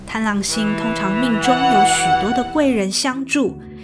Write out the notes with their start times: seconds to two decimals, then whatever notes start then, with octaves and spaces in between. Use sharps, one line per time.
0.52 E3
1.43 F#5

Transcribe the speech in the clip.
贪狼星通常命中有许多的贵人相助。